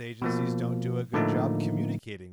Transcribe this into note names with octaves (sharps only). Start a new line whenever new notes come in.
B2 F3 A#3
A2 D3 F3 A3 A#3 D#4